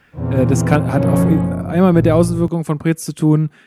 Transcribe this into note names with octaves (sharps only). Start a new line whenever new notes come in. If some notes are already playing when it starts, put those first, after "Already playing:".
E2 A#2 D3 E3 C4
F#1 B2 D#3 F3 F#3 C#4
G#2
A#1 G2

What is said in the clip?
Äh, das kann, hat auf, einmal mit der Außenwirkung von Pretz zu tun,